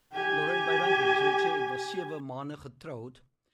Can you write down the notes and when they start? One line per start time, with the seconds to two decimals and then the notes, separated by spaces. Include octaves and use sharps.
0.12 G4 G#5